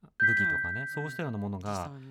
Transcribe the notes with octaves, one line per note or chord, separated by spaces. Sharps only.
G6 B6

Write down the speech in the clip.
武器とかね、そうしたようなものが、